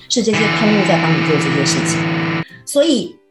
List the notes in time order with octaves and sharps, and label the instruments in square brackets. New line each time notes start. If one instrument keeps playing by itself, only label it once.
[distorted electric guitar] D3 E3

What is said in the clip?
是这些通路在帮你做这些事情，所以。